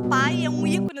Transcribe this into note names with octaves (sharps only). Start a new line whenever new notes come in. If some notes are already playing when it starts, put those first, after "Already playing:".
Already playing: B2 G3 B3
B2
G3